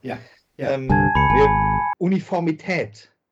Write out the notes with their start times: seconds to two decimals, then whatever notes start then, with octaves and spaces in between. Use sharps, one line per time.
0.90 C2 G2 D3 G#5 A5 G#6
1.15 C#2 B5 C#7
1.30 G#1 G#5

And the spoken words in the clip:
ja, ja. Ähm, wir, Uniformität